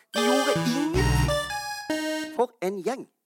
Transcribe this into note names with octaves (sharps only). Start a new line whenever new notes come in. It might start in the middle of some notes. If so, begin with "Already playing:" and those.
G#4 D5 G6
E3
B1 D3 A#5
D5 A6
G#5
D#4